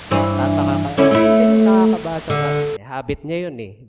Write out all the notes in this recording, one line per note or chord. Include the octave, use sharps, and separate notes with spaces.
G2 E3 C5
D3 C#4 E4
A3 E4
D3